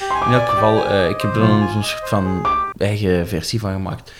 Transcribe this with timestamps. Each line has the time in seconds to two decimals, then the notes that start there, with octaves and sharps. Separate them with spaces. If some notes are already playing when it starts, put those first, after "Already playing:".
Already playing: G4
0.11 G#5 C6
0.22 D6
0.35 D5
0.49 D6
0.56 G4
0.77 G#5
0.98 D#5
1.19 C5
1.40 F4
1.61 G#5
1.83 D#5
2.02 C5
2.25 G#4
2.45 G4 D6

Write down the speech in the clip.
In elk geval, eh, ik heb er dan zo'n soort van eigen versie van gemaakt.